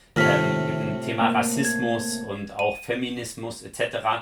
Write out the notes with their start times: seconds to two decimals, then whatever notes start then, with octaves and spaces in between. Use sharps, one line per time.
0.16 A2 C3 D#3 A3 F4 F6 B6
1.22 A#3
1.65 G#6
2.59 D#7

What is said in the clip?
ähm, eben Thema Rassismus und auch Feminismus etc.,